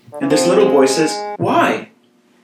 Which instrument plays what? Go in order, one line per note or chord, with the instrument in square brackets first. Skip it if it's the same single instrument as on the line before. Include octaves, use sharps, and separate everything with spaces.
[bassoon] D3
E3
[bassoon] F3 [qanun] C4
[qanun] C4
[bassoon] G#3
[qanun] C4